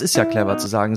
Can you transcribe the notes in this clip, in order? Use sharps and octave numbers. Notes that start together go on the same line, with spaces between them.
E4
B2 D#4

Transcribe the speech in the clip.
ist ja clever zu sagen.